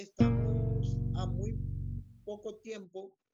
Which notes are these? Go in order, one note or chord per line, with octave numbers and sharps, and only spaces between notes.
F#1 A#2 A#3